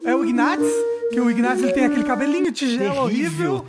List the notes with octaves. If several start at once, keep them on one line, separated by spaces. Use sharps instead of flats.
E4
D4
A#4
A#3
F#4
C#5
D4